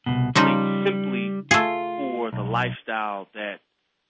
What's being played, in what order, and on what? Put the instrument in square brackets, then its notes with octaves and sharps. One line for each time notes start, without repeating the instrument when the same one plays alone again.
[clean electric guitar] C2 F2 B2
[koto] C#3 F3 D#4 [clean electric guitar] G3
[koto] A3 G#4 [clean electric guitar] F4
[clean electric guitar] B1